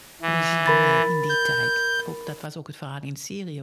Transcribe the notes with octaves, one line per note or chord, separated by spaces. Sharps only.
E3
A#4 B5 A6
G6